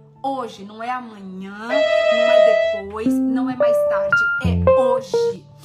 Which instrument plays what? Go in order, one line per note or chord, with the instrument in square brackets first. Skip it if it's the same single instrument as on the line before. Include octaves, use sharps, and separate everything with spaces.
[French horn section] D#5 [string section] E5
[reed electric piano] C4
D5
F6
F2
C5
A#4